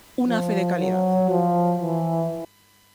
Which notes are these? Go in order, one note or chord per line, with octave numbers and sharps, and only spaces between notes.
F3
F#3
F3
E3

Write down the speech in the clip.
una fe de calidad?